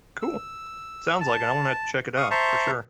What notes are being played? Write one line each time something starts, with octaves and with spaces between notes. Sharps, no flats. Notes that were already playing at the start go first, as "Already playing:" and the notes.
E6
A5
F5 C#6 D#6
C5 E5 A5 A#5 C6 C#6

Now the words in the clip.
Cool. Sounds like it. I'm gonna have to check it out for sure.